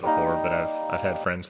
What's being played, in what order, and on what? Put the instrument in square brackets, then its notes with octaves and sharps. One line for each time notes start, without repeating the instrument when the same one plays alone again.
[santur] G3 A#3 D#4